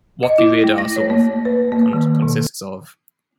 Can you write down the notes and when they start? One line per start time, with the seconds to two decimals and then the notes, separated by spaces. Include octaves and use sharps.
0.23 D#5
0.38 E4
0.64 A3
0.78 A#6
0.96 C#5
1.10 A#3
1.45 B4
1.72 A#3
1.93 D#3
2.22 B2